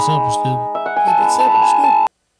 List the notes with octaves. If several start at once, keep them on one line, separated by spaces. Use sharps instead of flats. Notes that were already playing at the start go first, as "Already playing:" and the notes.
Already playing: G#3 D#4 B5
E5
F#5
G#5
A5
G#3 B3 E4 B5
A5
B5
A5
G#5
A5